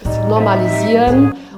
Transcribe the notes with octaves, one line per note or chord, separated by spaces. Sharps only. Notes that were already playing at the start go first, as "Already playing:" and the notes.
A2 G3 D#4 D5
C4 D#4 E5
F2 A2 G#4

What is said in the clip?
normalisieren so.